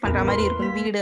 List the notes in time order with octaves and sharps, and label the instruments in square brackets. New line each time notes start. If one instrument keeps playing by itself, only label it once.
[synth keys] A1 E2 [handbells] E4 A#4
[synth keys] B4 [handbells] C6
[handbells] A#3 B6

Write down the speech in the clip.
பண்ற மாதிரி இருக்கும் வீடு